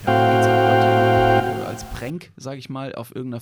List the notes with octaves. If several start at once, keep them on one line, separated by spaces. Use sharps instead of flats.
A2 C4 F#4 F5 G5